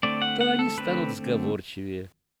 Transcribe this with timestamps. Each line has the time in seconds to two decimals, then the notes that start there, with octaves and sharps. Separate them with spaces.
0.03 D3 A3 C4 D5
0.22 F#5
0.41 F#5
0.59 A4
0.78 D3 A3 C4 B4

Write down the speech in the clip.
то они станут сговорчивее.